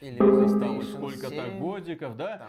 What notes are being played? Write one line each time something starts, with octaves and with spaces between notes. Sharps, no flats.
G#3 A3 C4 G4 G#4